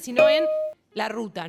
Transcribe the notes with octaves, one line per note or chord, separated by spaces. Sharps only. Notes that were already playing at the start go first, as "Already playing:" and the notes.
D#5